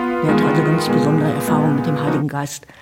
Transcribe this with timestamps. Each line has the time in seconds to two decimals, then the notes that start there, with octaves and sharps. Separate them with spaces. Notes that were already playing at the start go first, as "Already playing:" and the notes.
Already playing: B3 F4
0.29 D#3 G#3 B3 F4
0.87 A#2 G#3 B3
1.47 A#2 G#3 B3
2.07 F3 A#3 D#4 F#4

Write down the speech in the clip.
Er hatte also ganz besondere Erfahrungen mit dem Heiligen Geist